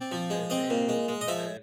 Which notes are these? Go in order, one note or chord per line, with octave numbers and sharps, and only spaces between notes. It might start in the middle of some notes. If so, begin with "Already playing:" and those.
Already playing: C4 D5
F3
G#3
C4 D#5
A#2
G#3
G#3
D#5
F3 E5